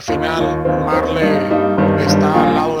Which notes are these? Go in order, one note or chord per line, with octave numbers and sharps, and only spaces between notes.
D#2 D#3 A#3 F4
D#2 D#3 A#3 F4
D#2 D#3 C4
D#2 D#3 C4
G2 G3 A#3 D#4
G2 G3 A#3 D#4
G1 G2 D#3 G3
G1 G2 D#3 G3
A#1 A#2 A#3 F4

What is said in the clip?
final Marle está al lado